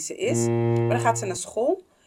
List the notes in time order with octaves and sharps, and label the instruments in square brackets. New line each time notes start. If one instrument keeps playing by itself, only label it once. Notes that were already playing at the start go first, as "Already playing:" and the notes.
[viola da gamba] A#2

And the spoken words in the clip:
ze is. Maar dan gaat ze naar school